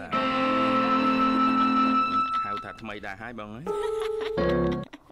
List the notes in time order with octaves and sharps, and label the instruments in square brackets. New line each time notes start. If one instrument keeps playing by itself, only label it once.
[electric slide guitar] A3 C4 C5 [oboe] E6
[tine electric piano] G#4 A4
C#2 F3 B3 C#5